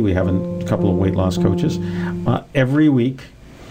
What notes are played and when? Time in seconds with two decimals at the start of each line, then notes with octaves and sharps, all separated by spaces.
0.21 F3 C5
0.50 G2
0.79 F3
1.08 G2
1.37 F3
1.67 G2
1.96 F3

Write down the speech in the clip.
We have a couple of weight loss coaches. Uh, every week,